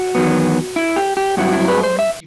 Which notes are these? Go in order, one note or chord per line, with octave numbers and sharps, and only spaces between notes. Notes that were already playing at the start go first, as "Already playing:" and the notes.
Already playing: F#4
E2 D#3 F#3 B3
E4
G4
G4
G2 F#3 C4 E4 F#4
E4
B4
C5
E5